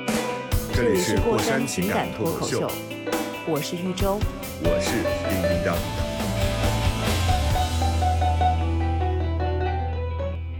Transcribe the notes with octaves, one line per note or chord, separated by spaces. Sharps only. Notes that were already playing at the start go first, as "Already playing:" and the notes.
Already playing: D4
B4
B3
G3 B4
A4
D4
A4
G3
D4
E3
E3
D4 B4
B3
F#3
C#4
F#3 D5
C#4 D5
E5
G3 D5
D4
G3
D4
G3 E5
F#5
D4
F#5
G3 G5
F#5
D4 F#5
F#5
E3
G4
E3 F#4
E4
D4 F#4
F#4
G4
B3
B4
F#3 C#5